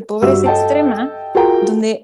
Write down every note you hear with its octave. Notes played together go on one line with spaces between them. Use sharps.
G2 F#4 G4 E5 E6
A4 D#5 G5 A5
F4 F#4 G#4 A#4 G5 A#5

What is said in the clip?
pobreza extrema donde